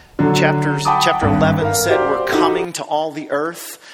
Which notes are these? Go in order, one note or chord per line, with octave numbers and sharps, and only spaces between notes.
D3 F#3 F#4 A4
F#5 G5 A5 B5 D6 D#6
G#1 G2
A#4 F5
F#4 G4 C5 D5
D#4 F#4 G4 A4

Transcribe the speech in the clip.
chapters, chapter 11 said were coming to all the earth